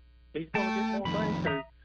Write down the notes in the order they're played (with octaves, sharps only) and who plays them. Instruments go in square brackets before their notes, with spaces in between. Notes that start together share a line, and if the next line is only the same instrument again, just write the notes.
[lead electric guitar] A3 [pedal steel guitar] G5 A5
[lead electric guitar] F2 D#3 [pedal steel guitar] B5
[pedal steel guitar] E5 A#5 D#6